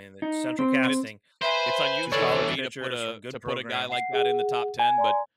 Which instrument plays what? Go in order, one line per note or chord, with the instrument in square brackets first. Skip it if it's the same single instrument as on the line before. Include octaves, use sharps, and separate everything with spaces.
[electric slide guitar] D#4
C4
[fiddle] B4 G#5 [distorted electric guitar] C5 [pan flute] E5
[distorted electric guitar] E3 D4 [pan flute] A4 [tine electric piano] C#5
[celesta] F#5 C7
G#4 F#5
[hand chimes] G#5
[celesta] D5 A#5 C6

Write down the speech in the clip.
mean, the central casting. It's, it's unusual for me to put a to put a guy like that in the top ten, but